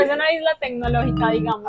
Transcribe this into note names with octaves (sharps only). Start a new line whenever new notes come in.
A#3
C2 C#3
E3 F#3 D#4
D#4 A4
D#2